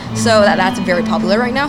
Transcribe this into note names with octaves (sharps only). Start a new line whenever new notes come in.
A3
B3
A3